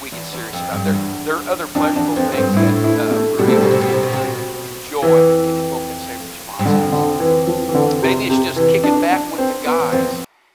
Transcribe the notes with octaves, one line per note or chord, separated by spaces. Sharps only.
E2
E2
F2
G2
E2
F2 D4
E2 D4
F2 C4
F2
G2 C4
B2
A2 E4
E4
A3
B2 G3
C3 A3
B2 G3
C3
B2
C3
B2
C3
B2
F2 E3
G2
F2 D3
D3
E3
F3
E3
D3
C3
C3
E3
D4
D4
C4
B3
E2
F2 C4